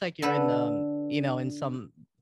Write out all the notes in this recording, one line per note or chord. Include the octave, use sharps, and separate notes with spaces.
D3 A4 B4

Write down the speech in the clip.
like you're in the um, you know in some